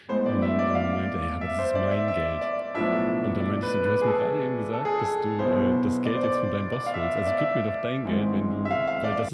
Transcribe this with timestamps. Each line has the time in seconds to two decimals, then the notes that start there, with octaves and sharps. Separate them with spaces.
0.09 A2 G#3 B3 C5
0.26 D5
0.42 E5
0.59 D5
0.75 F5
1.41 E5
1.59 C5
1.75 D5
1.91 E5
2.08 E5
2.41 D5
2.74 B1 A2 F3 B3 D4 E5
3.40 D5
3.63 B4
3.85 B4
4.01 G#4
4.07 A4
4.73 A4
4.85 G#4
4.98 A4
5.39 B1 B2 B3 E4 C5
6.05 D5
6.15 C5
6.23 D5
6.72 D5
6.86 F5
6.94 E5
7.16 E5
7.27 D5
7.38 E5
8.04 G#1 G#2 E3 G#3 C4
8.65 E5
8.71 F5
8.87 F5
9.04 D5